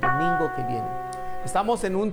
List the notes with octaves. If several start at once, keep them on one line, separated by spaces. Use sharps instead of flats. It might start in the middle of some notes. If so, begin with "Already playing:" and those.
F#4 F#5 C#6 F#6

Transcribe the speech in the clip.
domingo que viene. Estamos en un